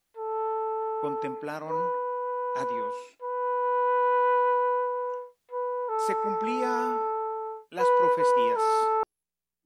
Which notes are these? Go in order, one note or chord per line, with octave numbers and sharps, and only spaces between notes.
A4
B4
B4
B4
A4
B4
B4
A4